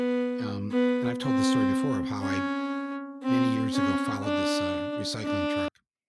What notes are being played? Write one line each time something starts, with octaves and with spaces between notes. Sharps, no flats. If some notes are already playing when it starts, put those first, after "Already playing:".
Already playing: B3
B3
C4
C#4
C4
C#4
D4
D4